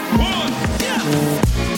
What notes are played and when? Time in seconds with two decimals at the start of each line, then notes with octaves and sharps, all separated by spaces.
0.12 A3 A#3 A#5
1.05 D3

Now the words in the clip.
one.